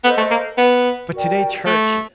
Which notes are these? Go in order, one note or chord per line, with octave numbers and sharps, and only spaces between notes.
B3 A4 C5 D#5
A3
A#3
B3
F#4 A#4 D5 G5
A3